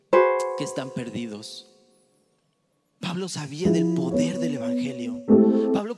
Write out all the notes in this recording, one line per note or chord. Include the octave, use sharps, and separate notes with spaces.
F#4 G#4 B4 C5
F3 E4 G#4
B3 C#5
G#3 A3 C4 E4 G4 A4